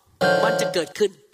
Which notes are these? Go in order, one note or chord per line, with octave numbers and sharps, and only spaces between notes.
D3 D#3 F3 C#5 F6 G6